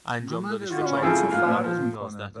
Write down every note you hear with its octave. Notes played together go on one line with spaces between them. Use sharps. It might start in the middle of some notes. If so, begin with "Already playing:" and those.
F4 F#4
C#4
C#3 F3 C4 E4 G#4 A4
A#3 F4 F5 F#6
A#2 B3
F3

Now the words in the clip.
انجام دادش به 4 تا گل فرق می‌کنه؟